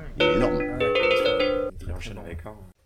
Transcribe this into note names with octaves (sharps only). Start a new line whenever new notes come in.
F4 B4 C#5
D4
D4
G#4 B4
A#4 C5
F4 B4
A#4 C5
D4
B4 C#5
D4 A#4 C5